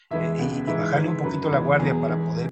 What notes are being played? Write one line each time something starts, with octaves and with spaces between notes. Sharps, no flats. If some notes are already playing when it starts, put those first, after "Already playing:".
E2 E3 G#3 E5
C#2 B2 G#3
G#2 E3 G#3 E5
G#2 E3 G#3
F#2 F#3 B4
E2 E3 G#3
E2 B2 F#3 G#4
E2 E3 G#3